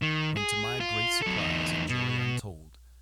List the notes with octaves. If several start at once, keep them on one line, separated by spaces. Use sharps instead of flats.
D#3
G#4
F4
F#3 A4
E2 D#4
B2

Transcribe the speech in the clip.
when to my great surprise and joy untold,